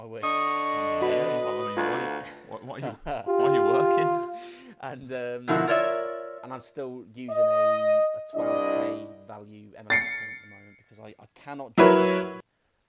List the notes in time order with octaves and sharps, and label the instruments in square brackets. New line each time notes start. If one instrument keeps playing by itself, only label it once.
[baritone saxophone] D3 [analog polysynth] D#5 [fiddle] C#6
[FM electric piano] F#4 B5 [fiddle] B4
[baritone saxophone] D2 [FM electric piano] F4
[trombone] F4 [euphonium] G4
[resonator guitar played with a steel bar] B2 D3 F3 A#3 E4 F#4
F4 A#4 C#5 D5 E5
[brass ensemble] D#5
C2 D4 E4 D5 D#5
[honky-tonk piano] A6 C7 C#7
F#3 E4 A#4 B4 C#5